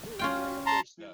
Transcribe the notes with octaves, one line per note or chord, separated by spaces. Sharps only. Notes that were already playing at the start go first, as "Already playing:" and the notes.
C#4 F4 G5
A5 A#5 C6